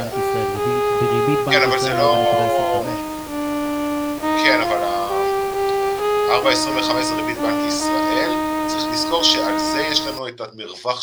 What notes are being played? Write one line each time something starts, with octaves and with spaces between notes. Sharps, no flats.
G4
G#4
G4
F4
D#4
D4
D#4
F4
G4
G4
G#4
D#4
D4
D#4
D#4
D#4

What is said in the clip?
בנק ישראל, ריבית, ריבית בנק כן, ישראל 4.25. לא... כן, אבל ה-4.25 זה ריבית בנק ישראל, צריך לזכור שעל זה יש לנו את המרווח